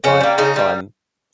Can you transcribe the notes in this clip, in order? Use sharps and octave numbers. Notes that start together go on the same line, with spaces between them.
C#3 C#4
G3 A#3
C#3 D#4
G3 A#3